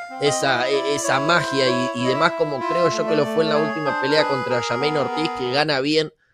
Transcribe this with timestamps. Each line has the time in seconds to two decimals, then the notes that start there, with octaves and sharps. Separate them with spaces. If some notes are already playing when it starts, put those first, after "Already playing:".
Already playing: F5
0.10 C4
0.25 D#5
0.41 E4
0.72 E4 D5
1.03 E4 C#5
1.35 E4 C5
1.66 E4 C#5
1.97 E4
2.05 D#5
2.13 E5
2.29 E4
2.60 F4 E5
2.91 A3
3.07 D5
3.23 A3
3.46 D5
3.54 G#4 C#5
3.86 D4 C5
4.08 A#4
4.16 G#4 B4
4.49 G#4 A#4
4.80 B3
5.12 G#4
5.43 G#4